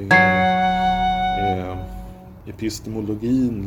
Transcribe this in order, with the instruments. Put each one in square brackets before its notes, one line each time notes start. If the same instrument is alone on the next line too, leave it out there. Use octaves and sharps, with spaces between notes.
[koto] F#3 [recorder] F#5 [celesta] G#6 C7